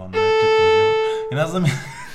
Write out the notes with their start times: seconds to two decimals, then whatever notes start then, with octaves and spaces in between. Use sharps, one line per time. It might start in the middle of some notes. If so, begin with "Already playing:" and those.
0.13 A4